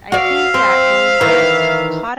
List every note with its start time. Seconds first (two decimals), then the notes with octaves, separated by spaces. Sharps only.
0.12 F#4 D5 E5 F5
0.54 C4
1.21 D#3 E3